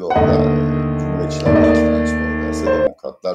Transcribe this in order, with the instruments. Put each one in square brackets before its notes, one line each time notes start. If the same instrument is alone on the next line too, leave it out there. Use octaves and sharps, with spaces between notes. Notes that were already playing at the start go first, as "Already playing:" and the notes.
[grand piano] F#5
D#2 D3 A3 D#5
D#2 D#3 A3 D5
D#5
D5
C5